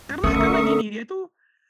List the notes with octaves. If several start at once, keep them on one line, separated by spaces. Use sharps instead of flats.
D3 A3 C#4 A#4 E5 C#6 D#6